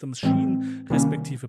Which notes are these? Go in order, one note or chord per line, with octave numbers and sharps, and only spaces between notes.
A2 E3 G#3 C4
C3 D#3 G3 A#3 C#4